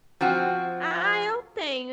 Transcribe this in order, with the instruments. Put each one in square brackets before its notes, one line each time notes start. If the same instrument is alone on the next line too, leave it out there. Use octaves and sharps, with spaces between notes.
[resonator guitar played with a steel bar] F3 C4 F#4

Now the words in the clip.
Ah, eu tenho.